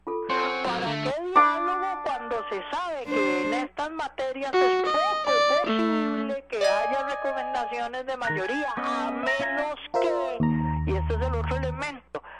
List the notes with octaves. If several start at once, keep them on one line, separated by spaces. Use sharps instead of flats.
F4 G#4 A4
C4 A4 C#5 F#5 G#5 C6 C#6
F#3 C4
D3 A3
D4 D6
D4 C5
F#4
D#5
D5
A3
D5 D#5 G#5
D#3 A#5 F#6
G#5
B3 C#4 D#5
E5 A#5
C#4 F4 E5 G#5 A#5
F4 A#4 C5 E5
D#2 A#5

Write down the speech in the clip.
¿Para qué diálogo cuando se sabe que en estas materias es poco posible que haya recomendaciones de mayoría, a menos que, Y este es el otro elemento